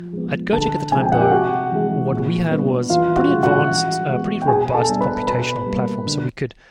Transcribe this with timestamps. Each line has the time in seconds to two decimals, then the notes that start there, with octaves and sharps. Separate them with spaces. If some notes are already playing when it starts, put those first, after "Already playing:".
Already playing: F3
0.13 G#3 B3
0.52 D3 A4 A5
0.92 F3 G#3 C4 G#5
1.02 G5
1.12 F#5
1.21 G4 G5
1.32 C3 F#4 F#5
1.72 E3 G#3
2.11 A#2
2.50 G3 B3 D4
2.90 E3 F4 F5
3.16 F#4 F#5
3.29 G#3 C#4
3.43 F#4 F#5
3.69 E3
4.09 G#3 B3
4.42 G5
4.48 B2 G#4 G#5
4.74 A4 A5
4.88 G3 B3 D4
5.01 B4 B5
5.27 B2 B4 B5
5.66 G3 A#3
6.06 D3